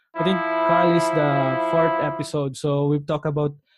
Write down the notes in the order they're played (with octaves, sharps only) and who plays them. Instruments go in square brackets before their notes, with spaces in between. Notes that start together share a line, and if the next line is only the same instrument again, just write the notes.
[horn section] F3 E4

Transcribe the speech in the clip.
I think Karl is the fourth episode. So we've talked about